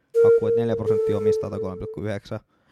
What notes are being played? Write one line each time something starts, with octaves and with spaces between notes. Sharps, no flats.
A#4
A4